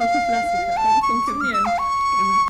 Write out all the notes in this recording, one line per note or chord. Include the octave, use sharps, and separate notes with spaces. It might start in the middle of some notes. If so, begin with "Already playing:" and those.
Already playing: F5
A5
C#6
D6
F6
E6
F5
C#6